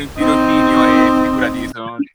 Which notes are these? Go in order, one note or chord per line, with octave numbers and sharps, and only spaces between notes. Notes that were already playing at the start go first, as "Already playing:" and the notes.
C4 D#4